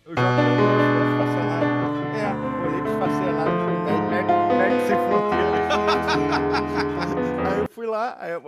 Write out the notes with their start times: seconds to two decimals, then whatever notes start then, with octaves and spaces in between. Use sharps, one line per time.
0.17 B2
0.37 D4
0.58 G#3
0.79 D4
0.99 D4
1.19 D4
1.40 G#3
1.61 D4
1.82 D3
2.02 D3
2.23 D2
2.43 C4
2.64 D3
2.85 A3
3.06 D3
3.26 A3
3.46 F3
3.68 F3
3.88 G#2
4.09 G#2
4.29 F4
4.50 B3
4.70 B3
4.91 F4
5.11 G#3
5.32 E2
5.53 E2
5.73 G#3
5.94 E2
6.15 D3
6.35 E2
6.55 G#3
6.77 D3
6.97 F3
7.17 B3
7.38 F2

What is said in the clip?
Eu jogo meu bluff pra disfarçar a nave, né? É, rolei, disfarcei a nave de médico, médico, médico sem fronteiras. aí eu fui lá, aí